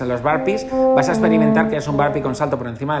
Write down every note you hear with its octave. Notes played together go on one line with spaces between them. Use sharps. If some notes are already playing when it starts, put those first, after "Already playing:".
C4
C4
A3
G#3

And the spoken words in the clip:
En los burpees vas a experimentar que es un burpee con salto por encima de